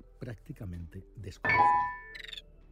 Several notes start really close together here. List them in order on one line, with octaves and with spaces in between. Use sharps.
A6 C#7 B5 G#5